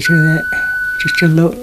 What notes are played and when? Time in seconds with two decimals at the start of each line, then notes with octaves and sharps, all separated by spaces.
0.04 F#6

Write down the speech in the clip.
se, se on